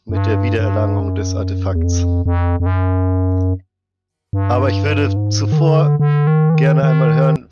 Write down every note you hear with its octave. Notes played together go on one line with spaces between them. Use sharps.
F#2
G2
G2
F#2
E2
F2
F2
F2
F#2
G2
G#2
D#3
D3
D3
D#3
E3
D#3
D#3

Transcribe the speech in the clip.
mit der Wiedererlangung des Artefakts. Aber ich würde zuvor gerne einmal hören,